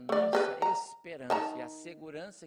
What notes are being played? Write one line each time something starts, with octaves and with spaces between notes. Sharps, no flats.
A3 D5
G4 A4 B4
A#5
D#3 A5 A#5